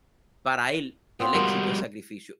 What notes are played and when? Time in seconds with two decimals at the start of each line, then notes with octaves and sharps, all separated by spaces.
1.20 B3 C4 F4
1.35 G3 G#3 B3 F#4 A#4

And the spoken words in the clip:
Para él, el éxito es sacrificio.